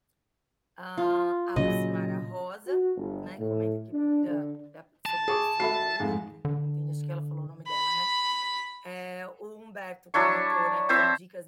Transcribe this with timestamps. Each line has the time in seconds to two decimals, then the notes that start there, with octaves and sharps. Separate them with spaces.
0.98 F4
1.56 A#2 C#3 F#3 D#5
2.66 F#4
2.96 G1
3.39 A2
3.93 D4
4.27 D3
5.06 A5
5.28 G#4 C#6 D6
5.60 F#4 A4 E5 B5 C7
6.00 F2 G#2
6.45 D3
7.68 B5
10.14 F#3 D4 E4 C#6
10.89 C4 E4 C5 E5